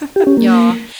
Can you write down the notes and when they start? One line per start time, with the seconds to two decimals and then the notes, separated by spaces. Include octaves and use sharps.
0.16 G4
0.27 C#4
0.37 A#3